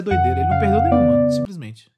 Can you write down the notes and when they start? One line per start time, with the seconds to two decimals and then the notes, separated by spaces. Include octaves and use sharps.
0.11 F2 F#5
0.51 C#3 F5
0.92 B3 D5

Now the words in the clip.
é doideira. Ele não perdeu nenhum, mano. Simplesmente.